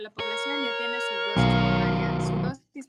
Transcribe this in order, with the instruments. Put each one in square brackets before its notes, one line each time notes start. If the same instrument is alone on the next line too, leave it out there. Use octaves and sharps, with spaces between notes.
[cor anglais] A#4 [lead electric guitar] C#5
[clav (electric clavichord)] B1 [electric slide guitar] D#3 F#3 F5